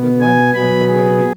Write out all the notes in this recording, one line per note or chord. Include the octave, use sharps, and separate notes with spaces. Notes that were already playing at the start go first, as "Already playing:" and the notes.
Already playing: B2 B3
G#5
B2 F#3 B3 B5
G#4